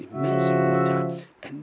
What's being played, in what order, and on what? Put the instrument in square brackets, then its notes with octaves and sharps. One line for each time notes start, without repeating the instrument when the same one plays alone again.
[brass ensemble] C#3 F3 F#4 E5